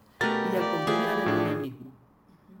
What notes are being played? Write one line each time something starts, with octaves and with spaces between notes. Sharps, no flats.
B2 A3 C#4 G4 A#4 B4 A6
F3 G4 D5
E3 F3 A3 G#4 B4
A2 D4